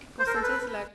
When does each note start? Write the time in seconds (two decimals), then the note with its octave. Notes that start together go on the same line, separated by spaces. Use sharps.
0.19 C5
0.27 A#4
0.35 A4
0.43 B4